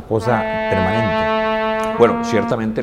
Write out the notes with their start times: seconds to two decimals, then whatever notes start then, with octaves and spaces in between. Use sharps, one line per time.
0.22 A3
1.94 A#3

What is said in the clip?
cosa permanente? Bueno, ciertamente